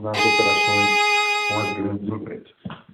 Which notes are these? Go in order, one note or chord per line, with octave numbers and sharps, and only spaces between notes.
G#4 D#6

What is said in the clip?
nas operações com as grandes empresas.